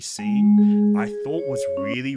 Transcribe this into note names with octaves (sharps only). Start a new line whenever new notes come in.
G#3
G#4
G#4
C#5
C#4